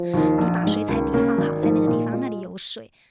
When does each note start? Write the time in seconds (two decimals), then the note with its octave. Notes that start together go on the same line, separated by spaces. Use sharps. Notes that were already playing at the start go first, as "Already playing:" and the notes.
Already playing: F3
0.14 D#2 D#3
0.38 A#1
0.63 G#2 G#3
0.88 C#2 D#3
1.13 C#3 A#3 C#4
1.38 G#1 D#3
1.63 G#2 F3
1.87 A#2
2.13 G#3 F4